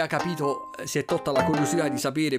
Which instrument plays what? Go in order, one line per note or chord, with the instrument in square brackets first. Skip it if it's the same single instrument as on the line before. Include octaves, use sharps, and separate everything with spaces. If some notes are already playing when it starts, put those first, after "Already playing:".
[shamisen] C4 D#4
[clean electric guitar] C6
[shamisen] G#3 C4
[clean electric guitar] F2 E5 [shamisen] A4 C#5
[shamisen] G3 A3 [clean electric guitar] D4 G5